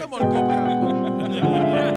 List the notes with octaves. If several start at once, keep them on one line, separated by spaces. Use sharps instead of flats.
B2 G#3 B3 G5
F#5
G5
F#5
A#2 G3 C4
D3 F3 G#3 C#4 F#5
F5
E5
D5